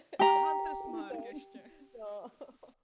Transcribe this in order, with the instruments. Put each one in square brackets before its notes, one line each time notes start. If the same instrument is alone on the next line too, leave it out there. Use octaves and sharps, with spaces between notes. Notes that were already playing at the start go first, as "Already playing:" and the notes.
[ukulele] G4 A#5